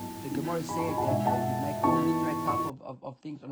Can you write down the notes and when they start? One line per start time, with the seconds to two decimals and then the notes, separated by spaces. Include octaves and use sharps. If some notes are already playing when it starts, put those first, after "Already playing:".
Already playing: A2 F#3 B3 G#5 A5
0.31 E3 B3 D#4
0.69 G#5 B5
0.78 A5 C#6
0.89 G#5 B5
0.98 F#5 A5
1.07 B2 G#3 D#4 E5 G#5
1.26 F#5 A5
1.83 E3 B3 D#4 A5 C#6
2.47 C#6